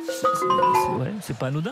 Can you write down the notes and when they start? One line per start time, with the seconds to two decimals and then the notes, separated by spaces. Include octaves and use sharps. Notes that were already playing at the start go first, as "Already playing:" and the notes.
Already playing: E4
0.08 C5
0.24 C5 D#6
0.36 D#6
0.42 F#4
0.50 C6
0.58 C5 B5
0.74 F#4 A5